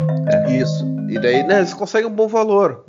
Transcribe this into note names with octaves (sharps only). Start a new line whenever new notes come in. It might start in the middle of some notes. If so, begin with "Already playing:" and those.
Already playing: D#3
C4 E5
G#3 D#5
D#3 D5
D#3
C4
G#3
F3 C#5
F3 F#5
C#4 G5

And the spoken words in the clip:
Isso. E daí, né, eles conseguem um bom valor.